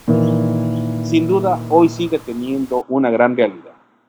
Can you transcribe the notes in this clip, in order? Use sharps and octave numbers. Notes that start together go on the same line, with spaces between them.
A#2 D#3 E3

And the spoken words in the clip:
sin duda hoy sigue teniendo una gran realidad.